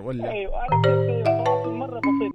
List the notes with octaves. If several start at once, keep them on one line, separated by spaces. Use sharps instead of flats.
A2 D#3
G4 C5 D5
E4 E5 F#5
B4 C#5 A5 C#6
E4
C#4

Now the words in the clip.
ولا؟ أيوه أنا صرت أيوه تواصل مرة بسيط